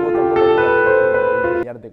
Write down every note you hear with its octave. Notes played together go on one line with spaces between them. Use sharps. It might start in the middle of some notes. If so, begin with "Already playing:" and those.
Already playing: F4 A4
G4
A4
B4
C5
B4
F4